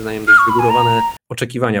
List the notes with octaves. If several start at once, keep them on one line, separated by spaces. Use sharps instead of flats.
F6
C#6
B5
G#5
A#5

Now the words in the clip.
zdaniem dość wygórowane oczekiwania